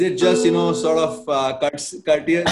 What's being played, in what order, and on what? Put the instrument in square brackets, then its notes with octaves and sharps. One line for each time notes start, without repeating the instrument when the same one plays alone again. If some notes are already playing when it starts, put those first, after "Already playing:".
[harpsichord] B3 A4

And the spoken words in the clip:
it just, you know, sort of uh, courteous,